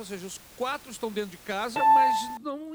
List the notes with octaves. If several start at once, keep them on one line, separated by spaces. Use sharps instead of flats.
A5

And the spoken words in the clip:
Ou seja, os quatro estão dentro de casa, mas não